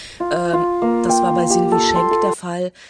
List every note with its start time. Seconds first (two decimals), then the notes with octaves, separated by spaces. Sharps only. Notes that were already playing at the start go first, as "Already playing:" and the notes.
0.20 F4
0.53 F4
0.82 A#3
1.09 G5
1.50 G4
1.72 A4
1.96 C6
2.11 A4